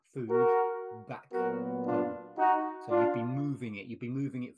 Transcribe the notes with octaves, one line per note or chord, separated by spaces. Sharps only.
F#4 A#4
A#2 F#3 B3 F#4 A#4
D4 F4
D#4 F#4
D4 F4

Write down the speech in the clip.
food back home. So you'd be moving it, you'd be moving it